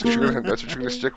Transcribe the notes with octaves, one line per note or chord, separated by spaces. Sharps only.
A#3
B3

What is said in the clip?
what you're gonna that's what you're gonna stick